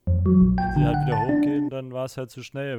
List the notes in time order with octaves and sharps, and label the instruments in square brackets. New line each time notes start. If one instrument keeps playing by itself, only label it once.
[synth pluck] F2
F#3
A#1
G5
D3
F#5
A5
D4